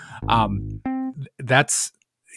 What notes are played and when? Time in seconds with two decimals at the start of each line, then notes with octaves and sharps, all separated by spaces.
0.22 G#1
0.86 C4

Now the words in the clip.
Um, that's